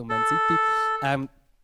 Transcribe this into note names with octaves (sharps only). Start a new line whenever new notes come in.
A4